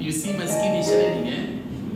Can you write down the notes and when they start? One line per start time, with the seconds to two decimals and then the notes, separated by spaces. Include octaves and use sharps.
0.23 D3 D5
0.49 D3 A3 D#5 G#5 A5
0.85 D#4 F#4 G#4 A#4 D5